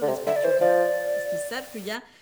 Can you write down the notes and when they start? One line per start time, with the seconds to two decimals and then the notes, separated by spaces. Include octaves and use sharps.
0.02 D3
0.09 C3
0.26 D3 E5
0.36 D5
0.44 E3 C5
0.61 F3 D5